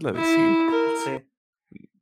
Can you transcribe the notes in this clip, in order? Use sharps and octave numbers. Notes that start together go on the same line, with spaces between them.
E4
A#4